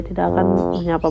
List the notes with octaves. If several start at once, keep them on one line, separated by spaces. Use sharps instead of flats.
F2